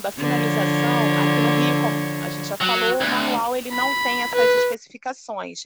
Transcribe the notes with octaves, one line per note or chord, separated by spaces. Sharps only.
D3 F3 C#5
F#3
D2
B5
B4